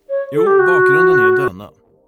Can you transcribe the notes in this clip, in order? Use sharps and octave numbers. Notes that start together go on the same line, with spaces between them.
C#5
A4
G4
F#4